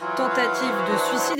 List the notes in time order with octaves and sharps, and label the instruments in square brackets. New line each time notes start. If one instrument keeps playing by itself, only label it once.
[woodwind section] E3 F#3 [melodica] F4
[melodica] F5
C5
D4
C5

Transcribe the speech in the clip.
tentative de suicide.